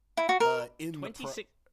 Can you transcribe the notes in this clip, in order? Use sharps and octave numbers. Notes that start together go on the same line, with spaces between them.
E4
F#4
A#4